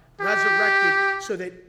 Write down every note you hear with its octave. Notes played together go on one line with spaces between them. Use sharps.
G4